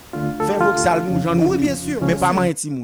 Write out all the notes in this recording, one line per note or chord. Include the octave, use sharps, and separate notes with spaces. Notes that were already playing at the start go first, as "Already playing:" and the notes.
D2 D3 A3 D4 F4
A4
G4
F4
F2 C#3 F3 C#4
C#2 C#3 F3 C#4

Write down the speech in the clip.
Fais voxal nous, j'en Oui, oublie. bien sûr, Mais pas ti moun.